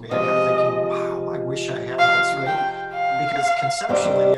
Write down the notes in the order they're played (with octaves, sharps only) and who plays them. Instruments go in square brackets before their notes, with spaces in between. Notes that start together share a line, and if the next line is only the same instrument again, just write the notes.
[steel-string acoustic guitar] C3 F3 G#3 [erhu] D#5
[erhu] F5
G5
F5
[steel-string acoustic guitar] G2 D#3 G3 C4 G4